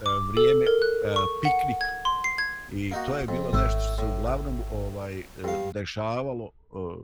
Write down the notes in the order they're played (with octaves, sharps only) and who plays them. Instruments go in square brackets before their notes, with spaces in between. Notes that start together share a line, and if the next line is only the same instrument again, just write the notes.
[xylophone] D6
A4
A#4
F#6
C#6
F#5
G#6
C6
C7
G#6
[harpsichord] A#3 D#4 F#4
F2
[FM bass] G#1 [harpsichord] A2 A3 E4
[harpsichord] A2
G2 F5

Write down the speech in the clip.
vrijeme eh, piknika. I to je bilo nešto što se uglavnom ovaj eh, dešavalo eh,